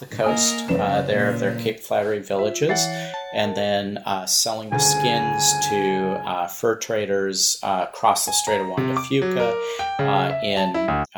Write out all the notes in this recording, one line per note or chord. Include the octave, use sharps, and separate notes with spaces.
A#3 A#4 D#5 G#5 D#6
F#1 C#3 B4 E7
A#2
F4 E5
E3 C#5 F#5 A6 C7
A5
A#4
G1 D2 C#3 G#5
G#5
A#5
C3
D6
F#3
A#4
G5
C#3
E5
A5
E4
D2